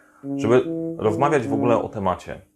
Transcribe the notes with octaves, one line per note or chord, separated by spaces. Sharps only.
C#3
E3
E3
C#3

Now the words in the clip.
Żeby rozmawiać w ogóle o temacie,